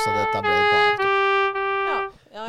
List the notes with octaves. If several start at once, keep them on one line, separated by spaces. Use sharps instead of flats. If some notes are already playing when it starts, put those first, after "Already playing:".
Already playing: A4
G#4
G4
G4